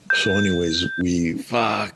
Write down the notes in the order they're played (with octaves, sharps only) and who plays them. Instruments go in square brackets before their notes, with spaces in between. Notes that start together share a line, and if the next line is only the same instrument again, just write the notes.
[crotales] G6